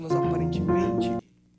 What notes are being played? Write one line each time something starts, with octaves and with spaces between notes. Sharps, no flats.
C#3 F4
E2
E2
F#1
B1 F4
A#2
A#2